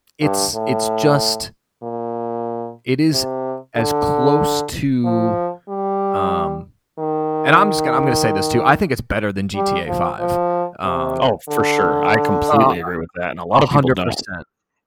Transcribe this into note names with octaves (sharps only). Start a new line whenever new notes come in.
G2
A2
A#2
C3
D3
F3
G3
D#3
G3
F3
F3
C3
D3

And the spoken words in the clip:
it's it's just it is as close to um and I'm just gonna I'm gonna say this too. I think it's better than GTA Five. Um, Oh, for sure. I completely Uh, agree with that, and a lot of people hundred don't.